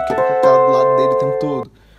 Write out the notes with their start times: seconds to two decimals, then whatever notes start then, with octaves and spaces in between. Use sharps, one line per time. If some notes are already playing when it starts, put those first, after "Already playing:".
Already playing: E5 F#5
0.10 A4
0.18 C5
0.43 C5